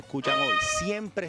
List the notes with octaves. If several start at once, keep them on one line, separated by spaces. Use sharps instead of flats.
D#5